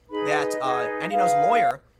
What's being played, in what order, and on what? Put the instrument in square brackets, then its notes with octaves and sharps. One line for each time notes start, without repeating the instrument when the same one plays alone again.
[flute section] D#4 G#4 B4 B5
F5
D#5
D#4 G#4 B4
D#4 G#4 B4 F5